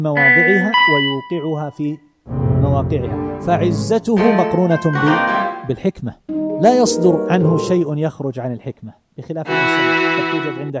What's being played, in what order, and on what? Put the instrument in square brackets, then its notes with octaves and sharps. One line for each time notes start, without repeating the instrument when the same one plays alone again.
[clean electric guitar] B3
B5
[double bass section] F1 A#1 F2 A2 C3
A#2 D3 G3
A1 A2 E3 G#3 C#4
[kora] F3 G#3 A3 A4
A4
C5
D4 F#4 B4
A#3 C4 D#4 D5
G3 E4 F4
[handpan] G3 D#4
G#4
A#3
D#4 G4 A#4 B4
G3 F#4 C#5
A#2 C#3 F4 G4 A4 C5
[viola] E3 F#4